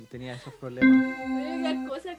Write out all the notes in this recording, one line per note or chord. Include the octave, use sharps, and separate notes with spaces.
C4